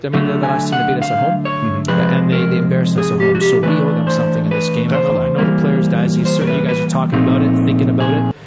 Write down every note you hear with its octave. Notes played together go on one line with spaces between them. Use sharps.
D3 F#3 A3
G#5
F#5
F5
C#5
C3 F3 G#3 B4
A#4
G#4
G4
F#4
G4
E3 A3 D4 B4
C5
B4
C5
E3 G3 A#3
C5
A#4
B4
B4
A#2 F3 A3 C4 D#4
G#4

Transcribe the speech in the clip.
I mean, they're the last team to beat us at home, and they, they embarrassed us at home. So we owe them something in this game. I know, I know the players, Daz. You certainly you guys are talking about it, thinking about it.